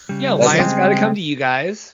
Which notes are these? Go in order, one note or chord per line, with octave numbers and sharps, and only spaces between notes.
C#3 G3
G#3 C4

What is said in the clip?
yeah, Lions got to come to you guys.